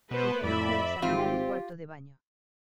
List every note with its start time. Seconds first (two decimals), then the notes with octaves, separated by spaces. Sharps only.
0.11 B2 B3 B4 C5
0.43 F2 A2 D5 E5 B5
1.02 G#1 C4 F4 G4